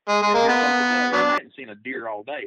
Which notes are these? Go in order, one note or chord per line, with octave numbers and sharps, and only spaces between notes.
G#3
G#3
A#3
B3
F#3 B3 D4